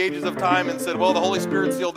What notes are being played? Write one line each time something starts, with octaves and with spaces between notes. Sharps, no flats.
D3
D2
C3
D4
C4
C4
A2
D4
A2
F3
D3
C4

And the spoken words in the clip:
ages of time and said, Well, the Holy Spirit sealed